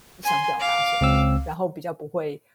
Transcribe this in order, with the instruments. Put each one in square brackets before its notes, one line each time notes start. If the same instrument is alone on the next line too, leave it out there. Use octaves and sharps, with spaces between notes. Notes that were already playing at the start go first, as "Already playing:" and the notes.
[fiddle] G#5 C6
F5 D6
[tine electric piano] C#2 C4 E6